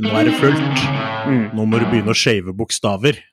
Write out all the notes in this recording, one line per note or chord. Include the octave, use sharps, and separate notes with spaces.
A3
D#4
C4
D#3
D#3
C#3
C3
C#3
A2
G#2
F#2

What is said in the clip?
nå er, det fullt. Mm. Nå må du begynne å shave bokstaver.